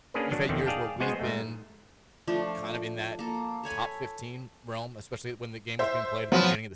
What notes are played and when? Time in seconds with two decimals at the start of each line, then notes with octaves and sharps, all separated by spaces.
0.14 A#3 C#4 D4 G#4 A#4 B4
0.31 D#3 F#3 D4
0.49 E2 D3 D#3 C4
0.66 G#4 D5 F5 G5 A5
1.00 G#3 B3 F#4 G#4 C5 D#5
1.20 G#2 A3
2.27 F3 A3 D4 F4
3.19 A#3 A4
3.63 A4 C#5 G#5 B5
5.79 C5 E5
6.32 F3 F#3 B3